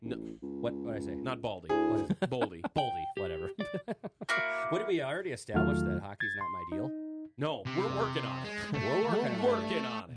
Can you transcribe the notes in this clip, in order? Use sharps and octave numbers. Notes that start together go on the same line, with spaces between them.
A1
C#2
D2 E4 G#4
G5
G4
D5
A#3 E4 F#4
E2 D#3 F#3 A3 F4 F6
G#6 A6
C6
D#4
C3
G#3
A3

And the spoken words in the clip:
No, What what I say? not Baldy. What is it? Baldy. Baldy, whatever. what did we already establish that hockey's not my deal? No, we're working on it. We're working We're on working it. on it.